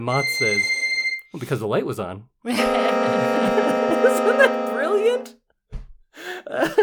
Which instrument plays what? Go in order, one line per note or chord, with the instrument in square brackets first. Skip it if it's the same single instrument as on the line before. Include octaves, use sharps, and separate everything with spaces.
[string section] C7
[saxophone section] A#3 C4 G#4 B4 D#5